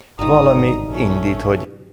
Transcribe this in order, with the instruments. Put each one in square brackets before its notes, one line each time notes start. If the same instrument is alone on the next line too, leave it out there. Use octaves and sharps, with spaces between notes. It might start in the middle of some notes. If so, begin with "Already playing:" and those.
[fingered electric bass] G1 G#2 [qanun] D#3 F3 G3 [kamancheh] A#5 D#6
[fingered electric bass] A#1 [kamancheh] A3 C#4